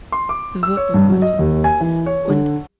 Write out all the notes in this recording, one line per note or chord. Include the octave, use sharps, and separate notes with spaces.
C6
D6
E6
C#5
G2
F#3
D#5
D#2
G#5
E3
C#5
D3